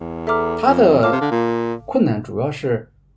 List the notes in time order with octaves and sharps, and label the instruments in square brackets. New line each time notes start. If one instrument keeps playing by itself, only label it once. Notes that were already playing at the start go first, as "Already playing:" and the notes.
Already playing: [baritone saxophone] E2
[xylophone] A4 E5 A#5 D6 F6
[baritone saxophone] F2
[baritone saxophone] A#2 [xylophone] F5 A5 D6 F6
[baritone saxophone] C3
D3
A#2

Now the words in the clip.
它的。困难主要是